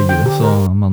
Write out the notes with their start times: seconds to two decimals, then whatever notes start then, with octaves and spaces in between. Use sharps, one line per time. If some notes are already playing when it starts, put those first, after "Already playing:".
Already playing: D3 C5
0.09 G5
0.26 G4
0.43 A#4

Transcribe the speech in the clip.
rigide, så man